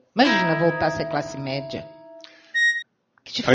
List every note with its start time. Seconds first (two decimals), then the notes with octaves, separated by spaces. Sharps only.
0.25 D#4 E4
2.54 A#6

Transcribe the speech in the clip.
Imagina voltar a ser classe média. Ao